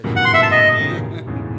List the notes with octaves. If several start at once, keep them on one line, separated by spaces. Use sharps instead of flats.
F#5
C6
E5
A5
D#5